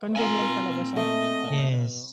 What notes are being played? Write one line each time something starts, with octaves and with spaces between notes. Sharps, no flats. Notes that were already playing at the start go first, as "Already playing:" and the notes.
C4 F4 A#4 G#5
A3 D#5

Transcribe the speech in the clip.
Convenient talaga siya. convenient talaga. Yes.